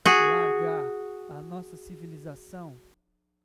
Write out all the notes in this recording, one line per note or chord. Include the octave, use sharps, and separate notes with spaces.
F#4 G#4